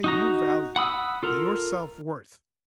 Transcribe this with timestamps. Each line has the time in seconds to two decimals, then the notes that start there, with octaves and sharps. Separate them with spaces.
0.04 D#4 F#4 A#5
0.76 F#5 B5 D#6 E6
1.23 F4 A4 A#4